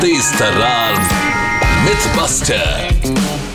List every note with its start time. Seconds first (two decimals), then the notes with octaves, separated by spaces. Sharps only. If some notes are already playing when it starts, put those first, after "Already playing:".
0.11 A#5 D#6 D#7
0.25 G#6
0.38 A#6
0.52 G#5 D#6 D#7
0.65 C7
0.78 A#6
0.91 G#5 D#6
1.25 C7
1.31 A#5 F6 A#6
1.42 A#6
1.52 C7
1.61 D#7
1.70 A#5 F6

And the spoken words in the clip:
तेज मिथ बस्टर